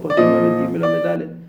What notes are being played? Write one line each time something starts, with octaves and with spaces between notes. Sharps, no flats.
D5
A#2 F3 D#5
D5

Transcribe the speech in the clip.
פרקים ל"ג ל"ד.